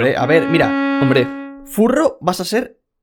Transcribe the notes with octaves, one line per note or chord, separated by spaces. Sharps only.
C#4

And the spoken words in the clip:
Hombre, a ver, mira. Hombre, Furro vas a ser.